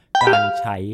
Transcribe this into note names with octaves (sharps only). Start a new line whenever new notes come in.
G5
B5
G4
F5